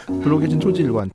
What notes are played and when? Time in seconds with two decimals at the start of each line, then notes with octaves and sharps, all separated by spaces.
0.09 F#2
0.26 F#2
0.42 D#3
0.59 F#3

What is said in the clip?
블록해친 초지일관.